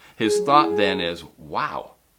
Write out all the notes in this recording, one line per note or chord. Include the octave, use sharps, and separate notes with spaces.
G#4
F#3
E4
G#4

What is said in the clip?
his thought then is wow,